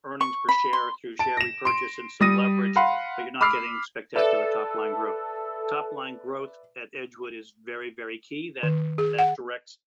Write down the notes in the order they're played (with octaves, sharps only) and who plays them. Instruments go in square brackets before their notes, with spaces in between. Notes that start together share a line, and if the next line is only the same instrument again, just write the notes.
[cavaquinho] C#6
B5
C6
[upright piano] A5 D7
A#6 E7
C6 D7
G3 D#6 A#6 D#7
F5 F#5 B5 C6
B5 D6 E6 F6 C7
[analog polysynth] A4 [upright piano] B4 D5 E5
[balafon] D#3
G#4
F#5